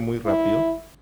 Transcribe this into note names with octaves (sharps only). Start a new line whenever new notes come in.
E4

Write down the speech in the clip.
muy rápido.